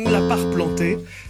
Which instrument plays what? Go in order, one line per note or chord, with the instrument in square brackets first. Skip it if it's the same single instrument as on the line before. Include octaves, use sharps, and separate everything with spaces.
[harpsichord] F2